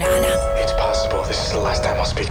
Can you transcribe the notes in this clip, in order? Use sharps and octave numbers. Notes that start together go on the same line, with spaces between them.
B2 F#3 A4 C#5
C#5 E5
C#5 E5
A2 G#3
E5
B4 D#5
A2 F#3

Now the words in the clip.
rána. It's possible this is the last time I'll speak